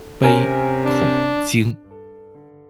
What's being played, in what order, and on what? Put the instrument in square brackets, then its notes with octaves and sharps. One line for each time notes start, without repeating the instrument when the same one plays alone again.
[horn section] C3 [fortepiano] C#4 A#4 G#5
[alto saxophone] D4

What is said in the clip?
悲、恐、惊。